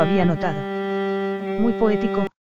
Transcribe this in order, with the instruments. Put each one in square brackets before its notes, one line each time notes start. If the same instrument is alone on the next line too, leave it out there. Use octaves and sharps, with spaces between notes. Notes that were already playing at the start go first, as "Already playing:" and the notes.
Already playing: [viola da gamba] G3
G3
G3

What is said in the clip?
había notado. Muy poético,